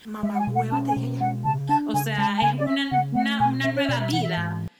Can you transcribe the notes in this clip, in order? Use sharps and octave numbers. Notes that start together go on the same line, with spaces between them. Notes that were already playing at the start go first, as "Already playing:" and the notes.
G#3 E5
F#5
G#5
B2
F#5
C#4 A5
G#5
B2
G#3 F#5
C#3 A5
D4 A5
C#3 G#5
G#3 A5
A5
C#3 G#5
D5
C#4 E5
C#3 F#5
A3 F#5
B2 G#5
C#4 E5
C#5
E5
B2 D5
E5
E3 F#5
E5
G#2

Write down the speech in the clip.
Mamá hueva, te dije ya. O sea, es una, una, una nueva vida